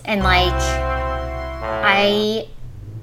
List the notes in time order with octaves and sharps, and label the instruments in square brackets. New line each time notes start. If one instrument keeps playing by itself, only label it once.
[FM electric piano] C2 [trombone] C4 [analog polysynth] E4 F#4 C6
[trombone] A2